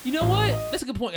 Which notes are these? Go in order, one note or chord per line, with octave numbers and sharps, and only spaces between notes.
A1
D#5